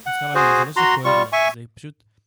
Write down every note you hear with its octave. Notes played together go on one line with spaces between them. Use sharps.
F#5
F#4 G#4 C5
F#4 A#5 C6
G3 F4 C#6
E5 G#5 C#6